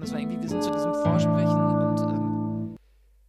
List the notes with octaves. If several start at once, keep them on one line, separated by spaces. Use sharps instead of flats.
A3 B3
D4 G#4 A#4
A2 E3